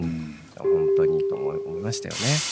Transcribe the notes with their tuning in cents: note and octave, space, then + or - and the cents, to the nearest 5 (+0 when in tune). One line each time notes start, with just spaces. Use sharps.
G4 +5
G4 +35